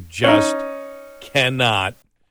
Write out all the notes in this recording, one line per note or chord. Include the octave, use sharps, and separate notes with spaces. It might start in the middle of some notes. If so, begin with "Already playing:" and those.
C#4 D#4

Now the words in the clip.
just cannot.